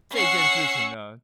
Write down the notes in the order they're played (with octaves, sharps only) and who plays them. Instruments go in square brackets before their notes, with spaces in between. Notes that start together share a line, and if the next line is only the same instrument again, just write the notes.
[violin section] C#4 F#5 C#6 E6 C7